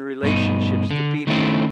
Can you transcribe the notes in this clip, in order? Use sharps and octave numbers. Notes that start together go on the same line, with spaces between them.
G2 B2 D#4
D3
D#3 A3 C4 C#4 E4 F4